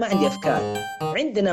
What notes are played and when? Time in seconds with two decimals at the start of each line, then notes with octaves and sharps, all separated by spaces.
0.12 G3
0.24 C6
0.44 D#3
0.56 G#2
0.75 G5
1.01 D#3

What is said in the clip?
ما عندي أفكار. عندنا